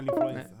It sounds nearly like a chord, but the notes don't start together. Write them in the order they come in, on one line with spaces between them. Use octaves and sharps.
C#5 F4 D#4 E5